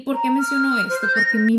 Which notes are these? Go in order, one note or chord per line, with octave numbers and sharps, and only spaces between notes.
A#5
F6
C5
G6
A#6